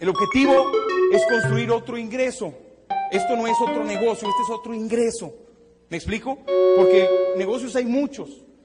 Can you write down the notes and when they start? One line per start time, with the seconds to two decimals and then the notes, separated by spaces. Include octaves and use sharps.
0.15 C#6
0.31 C#7
0.45 F4
0.57 C#6
0.73 A4
0.89 F#4
1.14 E5
1.29 G6
1.44 C3
2.90 G5
3.14 F5
3.48 A#5
3.66 D4
3.95 E5
4.25 B5
6.48 F#4 C#5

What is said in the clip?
El objetivo es construir otro ingreso. Esto no es otro negocio, este es otro ingreso. ¿Me explico? Porque negocios hay muchos,